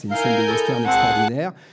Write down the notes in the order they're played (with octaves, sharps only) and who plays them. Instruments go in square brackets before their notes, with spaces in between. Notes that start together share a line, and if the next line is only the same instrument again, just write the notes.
[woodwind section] D#4 E4 F5 [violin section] A#4 G#5 G6
[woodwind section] E4 G#4 A4
[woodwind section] C#2 A#2 C4 [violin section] G#4 A5 F#6 [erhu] F#5